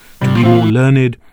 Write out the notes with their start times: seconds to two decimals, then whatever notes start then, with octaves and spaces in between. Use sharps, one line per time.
0.21 C3 G3
0.35 F3
0.42 E3 C4 F4